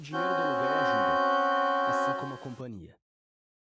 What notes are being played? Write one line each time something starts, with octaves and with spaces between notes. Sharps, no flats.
C4 C#4 F#4 G6